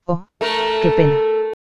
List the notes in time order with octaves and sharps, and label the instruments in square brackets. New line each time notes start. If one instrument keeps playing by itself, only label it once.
[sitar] A3 A#4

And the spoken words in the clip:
Qué pena.